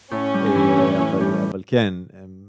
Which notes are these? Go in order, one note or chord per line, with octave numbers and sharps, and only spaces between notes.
A2 C#4
G3
E3
A2
A2
G3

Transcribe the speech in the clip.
אה, אבל, אבל כן, הם,